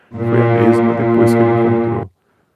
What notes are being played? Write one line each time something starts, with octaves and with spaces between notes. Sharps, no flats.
A#2
A#2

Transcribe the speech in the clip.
foi a mesma depois que ele encontrou.